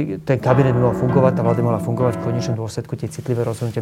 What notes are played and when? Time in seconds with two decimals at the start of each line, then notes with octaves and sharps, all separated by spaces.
0.46 B1 E2 D4 G#5
1.09 A2 F3 A3
1.45 E3 E5
1.99 F#2 E4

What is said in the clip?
ten kabinet by mal fungovať, tá vláda mala fungovať, v konečnom dôsledku tie citlivé rozhodnutia